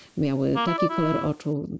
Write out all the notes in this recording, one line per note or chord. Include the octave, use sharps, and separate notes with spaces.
A#3
E4
D5
E4